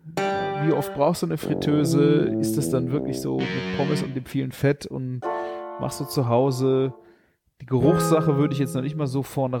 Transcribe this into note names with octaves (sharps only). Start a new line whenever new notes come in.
G3
F#1
E3
A2
E2
C2
F#3 A#4
A3 F4 D5 F#5
E3 G#4 C5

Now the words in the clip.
ja, wie oft brauchst du eine Fritteuse? Ist das dann wirklich so mit Pommes und dem vielen Fett und machst du zu Hause? Die Geruchssache würde ich jetzt noch nicht mal so vorne